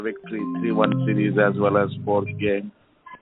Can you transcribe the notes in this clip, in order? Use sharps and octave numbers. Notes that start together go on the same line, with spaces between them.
G4
F3
C4
F3
C4
C3
F3
G4
G3
G#2
D#3
B3
B3
G#2
D#3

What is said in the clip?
victory 3-1 series as well as fourth game.